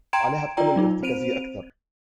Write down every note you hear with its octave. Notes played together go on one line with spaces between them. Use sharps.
G5 A#5 C6 G#6 D7 E7
F4 D5 G5 A#5
F#3 D#4 F4
C4 C5 D7 D#7 F7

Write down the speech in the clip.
عليها تقلل الارتكازية أكثر.